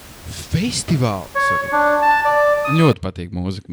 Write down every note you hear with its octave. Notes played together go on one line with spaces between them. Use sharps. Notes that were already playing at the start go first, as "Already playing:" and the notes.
C#5
D4
A5
D5
D#6